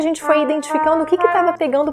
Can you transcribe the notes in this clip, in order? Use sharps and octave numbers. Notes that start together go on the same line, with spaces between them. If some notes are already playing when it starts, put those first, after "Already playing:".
D4
D#4
F4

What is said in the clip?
gente foi identificando o que estava pegando